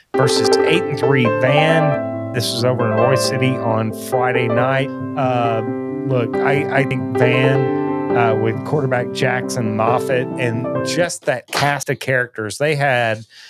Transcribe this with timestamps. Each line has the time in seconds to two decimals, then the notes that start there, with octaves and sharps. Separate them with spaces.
0.14 C4 G4
0.22 A4
0.29 G4
0.36 C4 A4
0.44 G4
0.52 A4
0.58 C4 G4
0.67 A4
0.75 G4
0.81 D3
1.03 D3 A4
1.25 D3 C5
1.47 C4 D5
1.57 G5
1.69 C4 E5
1.80 D5
1.91 A2 E5
2.13 A2
2.36 G3
2.58 A2
2.79 G3 C5
2.91 E5
2.97 C5
3.01 A2 D5
3.12 C5
3.23 A2 G4
3.46 C4
3.67 C4
3.90 A3
4.12 A3 G4
4.34 C4 A4
4.50 D5
4.56 C3 C5
4.79 C4
5.00 C3
5.23 C3
5.44 C4 G4
5.67 C4
5.88 D3
6.11 C4
6.33 G3 G4
6.55 C3
6.77 C4
7.00 C3
7.15 G4
7.22 D3 A4
7.33 C5
7.44 C4 A4
7.55 G4
7.66 D3
7.87 C4
8.10 G3 G4
8.32 C3
8.55 C3
8.76 C3
8.99 G3
9.21 G3
9.43 C4
9.65 G3
9.87 C3 A4
10.09 E3
10.31 E3
10.54 C3
10.64 D5
10.75 C3 C5